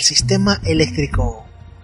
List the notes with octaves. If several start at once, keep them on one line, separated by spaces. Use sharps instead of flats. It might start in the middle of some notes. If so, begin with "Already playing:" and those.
B2 A3
A1 E2
F#2
F#2 B3
C#2
F#1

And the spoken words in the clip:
sistema eléctrico.